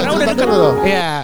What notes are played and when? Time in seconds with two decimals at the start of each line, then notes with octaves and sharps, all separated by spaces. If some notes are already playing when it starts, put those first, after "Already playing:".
Already playing: F#2 C#3 G#3 B3 A#4
0.43 F#4
0.47 G#4
0.62 A#4
0.78 G#5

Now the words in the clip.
Karena udah dulu dong. Iya,